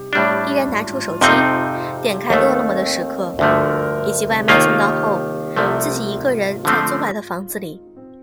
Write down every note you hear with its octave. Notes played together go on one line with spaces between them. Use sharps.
A2 G3 D4
F2 C3 F3 C4 D#4
D#2 D#3 A3
D2 D3 F3 A3
D#2 D#3 A#3 F4
C2 C3 F3 A3
D3 F3 A3 C4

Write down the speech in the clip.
依然拿出手机，点开饿了么的时刻，以及外卖送到后。自己一个人在租来的房子里，